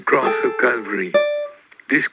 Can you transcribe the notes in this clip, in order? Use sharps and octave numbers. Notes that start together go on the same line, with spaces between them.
G#4 A4 G5
D5